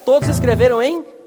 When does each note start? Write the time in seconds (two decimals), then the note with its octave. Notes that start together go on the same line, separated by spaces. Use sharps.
0.22 C3
0.25 A2
0.29 E2